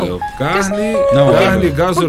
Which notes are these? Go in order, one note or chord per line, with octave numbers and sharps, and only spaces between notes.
G#5
D#5
C#5
C#5
D#2